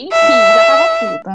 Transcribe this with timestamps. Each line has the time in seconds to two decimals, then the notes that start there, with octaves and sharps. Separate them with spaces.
0.12 E5